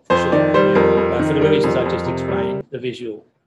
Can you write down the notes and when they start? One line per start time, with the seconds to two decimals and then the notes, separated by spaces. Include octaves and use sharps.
0.10 F2 C5
0.32 D#3 D5
0.54 G3 C5
0.75 F2 A#4
0.97 F2
1.19 D#3
1.41 G3 A#4
1.63 F2
1.85 F2
2.06 C3
2.28 G3